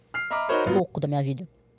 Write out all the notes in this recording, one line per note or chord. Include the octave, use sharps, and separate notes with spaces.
F6 C7
D#5 E5 A#5 B5 D6 F6
D#4 F#4 A#4 C5 C#5 B5
G#2 F#3 B3 F4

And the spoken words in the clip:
louco da minha vida.